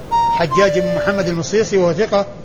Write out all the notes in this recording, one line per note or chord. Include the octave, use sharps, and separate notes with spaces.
A#5
C6
D5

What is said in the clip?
حجاج بن محمد المصيصي وهو ثقة